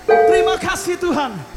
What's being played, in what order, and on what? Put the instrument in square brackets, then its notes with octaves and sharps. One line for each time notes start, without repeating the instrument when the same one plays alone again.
[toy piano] A4 C#5 F5 G#5